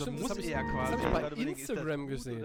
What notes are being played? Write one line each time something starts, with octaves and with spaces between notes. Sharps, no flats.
A#3
D2 G#2 A#5
B1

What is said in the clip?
Also, das muss ich- er das hab quasi. ich bei Instagram gesehen.